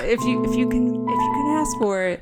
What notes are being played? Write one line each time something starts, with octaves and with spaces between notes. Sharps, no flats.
B2 A3 C6
B5
A5
B5